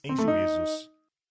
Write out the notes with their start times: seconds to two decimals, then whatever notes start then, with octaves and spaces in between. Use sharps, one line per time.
0.09 C4
0.18 A3
0.28 D#4